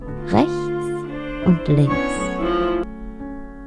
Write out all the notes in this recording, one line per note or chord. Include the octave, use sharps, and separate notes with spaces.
F4
D4 C5
B3 C#5
F3 E4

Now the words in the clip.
rechts und links.